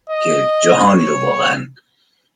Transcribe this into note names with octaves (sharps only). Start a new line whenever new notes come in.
D#5
C#5